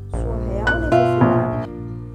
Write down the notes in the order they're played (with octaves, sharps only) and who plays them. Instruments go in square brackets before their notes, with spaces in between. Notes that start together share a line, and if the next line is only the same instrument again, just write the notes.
[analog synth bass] A#1
[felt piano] F#6
[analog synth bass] B2 [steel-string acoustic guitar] F4 [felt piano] E5
[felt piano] A#1